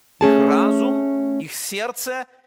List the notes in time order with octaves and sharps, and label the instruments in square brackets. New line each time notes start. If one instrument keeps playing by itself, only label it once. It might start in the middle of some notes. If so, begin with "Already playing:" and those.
[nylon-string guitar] A3 C#4 G#4 A5